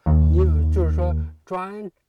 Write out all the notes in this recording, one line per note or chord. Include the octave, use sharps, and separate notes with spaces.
D#2